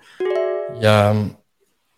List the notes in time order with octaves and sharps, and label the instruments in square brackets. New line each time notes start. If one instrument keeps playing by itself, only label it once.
[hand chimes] F#4
G#4
D5
E5